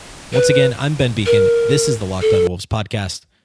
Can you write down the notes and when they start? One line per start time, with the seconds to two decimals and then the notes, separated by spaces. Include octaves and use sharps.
0.33 B4
1.26 A#4
2.21 A4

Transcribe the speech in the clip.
Once again, I'm Ben Beecken. This is the Locked On Wolves podcast